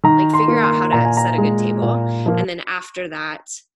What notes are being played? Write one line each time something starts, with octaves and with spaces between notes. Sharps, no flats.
D#3 A#5
C6
A#3
C6
A#2 A#5
G#5
A#5
G#3
A#2
F3 A#3